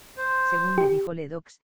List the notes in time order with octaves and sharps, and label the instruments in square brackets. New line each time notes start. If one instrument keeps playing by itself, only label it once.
[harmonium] C5
[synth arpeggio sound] G4